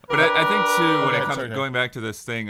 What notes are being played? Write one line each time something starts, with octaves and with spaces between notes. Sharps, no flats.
D4 G4 A#4 B4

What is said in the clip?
But I, I think too, when go it comes sorry, going back to this thing